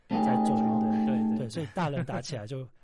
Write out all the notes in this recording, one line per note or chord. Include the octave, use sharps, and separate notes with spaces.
A3 C#4 D#4 G4 G#4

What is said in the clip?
在做运动，对对对，所以大人打起来就